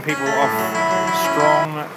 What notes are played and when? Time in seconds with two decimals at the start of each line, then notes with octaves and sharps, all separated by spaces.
0.09 C#4
0.26 A3
0.42 A2
0.59 F#3
0.75 E4
0.91 F#3
1.08 E4
1.24 C#4
1.40 E4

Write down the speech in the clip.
people off strong,